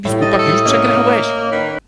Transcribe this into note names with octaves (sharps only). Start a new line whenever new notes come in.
A2 G3 A3
D#5 A5
A4 D#6
A#3 C#4 C#5 D#5
D#3 B4